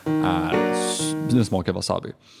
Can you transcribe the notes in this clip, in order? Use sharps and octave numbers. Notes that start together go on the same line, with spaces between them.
D#3
F#3 A#3 D4 F#4
D#3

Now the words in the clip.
är, den smakar wasabi.